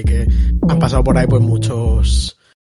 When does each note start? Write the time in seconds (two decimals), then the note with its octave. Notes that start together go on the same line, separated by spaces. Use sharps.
0.04 C2
0.27 A#1
0.63 E3
0.95 G1
1.10 E3
1.28 A2
1.86 B1